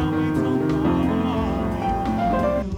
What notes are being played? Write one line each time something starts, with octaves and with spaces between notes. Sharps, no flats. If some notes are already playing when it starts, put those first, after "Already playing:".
Already playing: F2 D#3
D#3
C3
D#3
F2
A3
A3
A2
A2 G5
A2
F5
A2 C5
D5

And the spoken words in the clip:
I went on for a walk. How do you feel when you